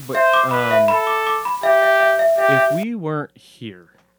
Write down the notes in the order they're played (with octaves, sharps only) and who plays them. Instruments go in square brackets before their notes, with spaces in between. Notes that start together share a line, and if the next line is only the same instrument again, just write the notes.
[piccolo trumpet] C5 [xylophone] E5
[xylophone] D6
[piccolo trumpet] B4 [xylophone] B5
[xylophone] E5
[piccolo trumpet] A4 [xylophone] B5
[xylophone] D6
D6
B5
[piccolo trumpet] G4 [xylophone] E5
[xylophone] E5
E5
E5
[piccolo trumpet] G4 [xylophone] E5
[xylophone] E5